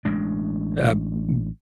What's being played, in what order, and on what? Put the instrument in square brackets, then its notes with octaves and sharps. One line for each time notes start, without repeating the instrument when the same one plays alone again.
[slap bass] A1 G#3 D4